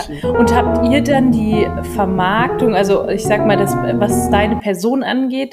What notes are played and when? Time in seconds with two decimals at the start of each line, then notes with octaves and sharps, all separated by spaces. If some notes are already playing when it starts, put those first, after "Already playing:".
0.23 E2 B4
0.34 A#4
0.45 E2 A#4
0.55 G#4
0.66 A#3 E4
0.89 A#2
1.09 D#3
1.32 E2
1.52 E3 F4
1.75 E2
1.95 A3
2.17 E3
2.38 E3 F4
2.49 G#4
2.60 E3 A4
2.81 F3 G4
3.03 A3
3.24 C#3 F#4
3.39 E4
3.46 C#3
3.53 F4
3.67 B2 F4
3.89 A#3
4.10 E2 F#4
4.32 E2